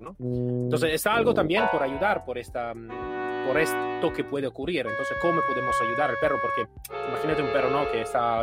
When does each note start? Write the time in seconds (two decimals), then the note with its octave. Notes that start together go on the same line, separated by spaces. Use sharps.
0.20 B2
1.12 G1
1.57 B4 C#5 E5 F#5 A5 A#5
2.89 B3 D4 F#4
4.86 C#5 C#6
6.90 E3 F#3 G#4 A4 F5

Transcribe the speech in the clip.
¿no? Entonces está algo también por ayudar por, esta, mm, por esto que puede ocurrir. Entonces, ¿cómo podemos ayudar al perro? Porque imagínate un perro ¿no? que está